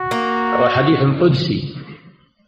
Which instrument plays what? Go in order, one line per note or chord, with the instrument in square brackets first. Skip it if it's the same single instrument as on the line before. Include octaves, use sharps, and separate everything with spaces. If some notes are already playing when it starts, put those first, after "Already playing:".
Already playing: [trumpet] F#4
[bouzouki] A#3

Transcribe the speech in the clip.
هو حديث قدسي